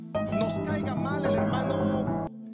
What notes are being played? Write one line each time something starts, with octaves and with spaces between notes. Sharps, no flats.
G#1 D#5
G#1 E5
E3
G2
G#1
G#1
E3
G2
G#1 C#5
G#1
E3
G2
G#1
G#1
E3